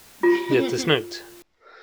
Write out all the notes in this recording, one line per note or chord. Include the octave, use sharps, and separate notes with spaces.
F4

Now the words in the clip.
Jättesnyggt.